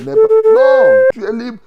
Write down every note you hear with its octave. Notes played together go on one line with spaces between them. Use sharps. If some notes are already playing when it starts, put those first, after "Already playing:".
A4
A4
A4
C5